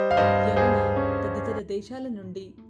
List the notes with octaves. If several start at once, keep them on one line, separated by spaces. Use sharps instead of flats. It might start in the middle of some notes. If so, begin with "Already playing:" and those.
Already playing: G3 C5 D#5
F5
G2 C5 D#5
G2 G#4 C5
C#4